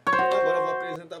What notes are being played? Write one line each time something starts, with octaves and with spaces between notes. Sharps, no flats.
C#5
C5
F#4